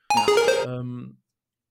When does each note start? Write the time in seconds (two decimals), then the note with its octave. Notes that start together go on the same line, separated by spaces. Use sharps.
0.10 G#5
0.17 A#5
0.28 G#4
0.37 A#4
0.48 C5